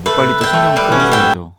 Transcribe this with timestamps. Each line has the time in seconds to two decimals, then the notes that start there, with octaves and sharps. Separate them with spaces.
0.06 A3 B4
0.41 E5 G5
0.53 A3
0.76 G3 B4
0.92 C#4
1.00 B3
1.12 E5 G5